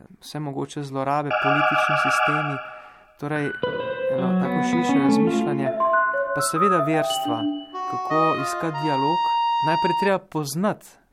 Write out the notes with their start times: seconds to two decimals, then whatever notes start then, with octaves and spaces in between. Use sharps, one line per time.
1.30 D#5 F#5 G#5 D6 E6 F6
3.36 F#6
3.63 B4
3.80 C5
4.18 F#3
4.45 B3
4.73 B3
4.89 C#4
5.09 A3
5.27 F4
5.66 E5
5.80 C6
5.93 F#6
6.14 C#5
6.39 E6
6.56 D#6
6.79 E5
6.94 G5
7.10 F#7
7.25 D4
7.73 F#4
8.10 D#5
8.37 F4
8.74 A#5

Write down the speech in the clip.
vse mogoče zlorabe, politični sistemi, torej eno tako širše razmišljanje, pa seveda verstva, kako iskati dialog. Najprej treba poznati